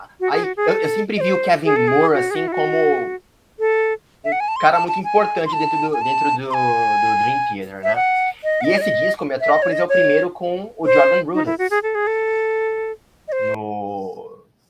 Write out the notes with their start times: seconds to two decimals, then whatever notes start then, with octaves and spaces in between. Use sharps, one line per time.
0.20 F#4
0.32 G#4
0.44 F#4
0.57 G#4
0.68 A4
1.17 D#5
1.21 C5
1.65 G#4
1.76 A4
1.88 G#4
2.14 F#4
2.31 G#4
2.35 F#4
2.48 E4
2.52 F#4
3.59 A4
4.25 E5
4.32 F#5
4.40 G#5
4.48 A5
4.56 C6
4.73 A5
4.88 A5
5.04 G#5
5.46 C6
5.53 A5
5.94 G#5
6.01 A5
6.50 C6
6.54 G#5
7.84 E5
7.96 F#5
8.44 D#5
8.61 F#5
8.64 D#5
8.78 C#5
8.81 D#5
9.41 E5
9.51 D#5
9.62 C#5
9.72 D#5
9.89 C#5
10.85 C5
11.34 D#4
11.46 E4
11.58 F#4
11.70 G#4
11.83 A4
11.95 G#4
12.07 A4
13.28 D#5
13.32 C5